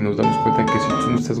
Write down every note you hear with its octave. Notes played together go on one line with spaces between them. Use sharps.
E2 A4
D#3 A3 C4
E2 C#5
D#3 A3 C4 D#5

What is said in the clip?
nos damos cuenta que si tú no estás